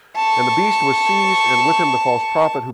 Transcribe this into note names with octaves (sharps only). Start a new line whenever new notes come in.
A5 C#6